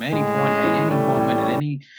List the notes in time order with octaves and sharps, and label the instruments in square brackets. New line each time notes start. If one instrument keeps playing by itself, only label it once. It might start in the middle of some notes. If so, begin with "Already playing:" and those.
[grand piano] A2 [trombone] G#3
[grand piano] C#4
E3
[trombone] G3 [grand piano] A3
[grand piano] A2
C#4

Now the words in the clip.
any point, at any moment, at any,